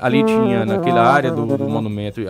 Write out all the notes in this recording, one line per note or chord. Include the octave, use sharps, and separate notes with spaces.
A3
G3
G3
E3
F3
E3
D3
C#3
C#3
D3